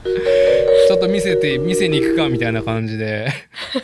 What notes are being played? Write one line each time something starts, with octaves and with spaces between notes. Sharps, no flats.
F#4 A#4
A#4 C#5
B4 D5
A#4 C#5
F#4 A#4
D4 F#4
F#4 A#4
E4 G4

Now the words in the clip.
ちょっと見せて、見せに行くかみたいな感じで、